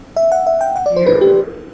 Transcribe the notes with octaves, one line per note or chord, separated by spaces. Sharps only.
E5
F#5
E5
G5
F#5
D5
C5
B4
G4